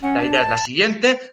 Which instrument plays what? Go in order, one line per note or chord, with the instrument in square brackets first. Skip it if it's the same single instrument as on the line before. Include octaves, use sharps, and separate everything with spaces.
[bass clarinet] C#4 [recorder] F#5
[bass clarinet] D4 [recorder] A5
[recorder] A5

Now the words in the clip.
La idea es la siguiente.